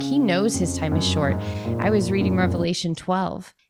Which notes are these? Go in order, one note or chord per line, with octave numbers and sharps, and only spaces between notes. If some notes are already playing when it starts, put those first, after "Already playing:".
Already playing: C#3
F2
F#2
G#2
A#2
F#2
F2